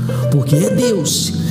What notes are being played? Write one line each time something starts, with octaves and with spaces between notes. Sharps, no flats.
C5
D5
C5
C5
B4